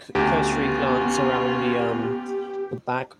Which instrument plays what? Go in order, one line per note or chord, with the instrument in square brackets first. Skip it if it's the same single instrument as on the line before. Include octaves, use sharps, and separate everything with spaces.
[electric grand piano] D2 [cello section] B3 [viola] C#4 F4 [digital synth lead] G4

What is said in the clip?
c- cursory glance around the um, the back